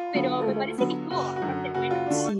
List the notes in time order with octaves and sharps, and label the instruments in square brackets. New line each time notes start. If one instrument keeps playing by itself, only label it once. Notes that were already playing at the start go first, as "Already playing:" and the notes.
Already playing: [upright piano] F4
[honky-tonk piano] D3 F#3 B3
D2
D3 F#3 B3
[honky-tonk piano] F#1 [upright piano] F#4
[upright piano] F#4
[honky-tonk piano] F#2 D3
[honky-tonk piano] F#1 [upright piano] F#4
[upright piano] F4
D4
[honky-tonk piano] D3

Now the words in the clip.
Pero me parece que estuvo bastante bueno como Sí.